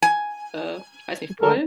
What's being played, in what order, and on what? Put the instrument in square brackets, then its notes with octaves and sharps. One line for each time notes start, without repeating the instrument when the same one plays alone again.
[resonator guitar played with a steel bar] G#5
[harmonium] D3 A4 A#4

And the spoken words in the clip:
äh, ich weiß nicht, voll.